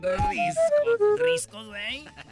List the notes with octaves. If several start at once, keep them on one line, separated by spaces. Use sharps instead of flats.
C#5
G#5
F5
E5
D5
A#4
G#4
B4